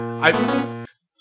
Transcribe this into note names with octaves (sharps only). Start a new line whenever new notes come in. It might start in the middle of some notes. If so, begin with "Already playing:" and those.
Already playing: A#2
A#2 A3 B3
B3 C#4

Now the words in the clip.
I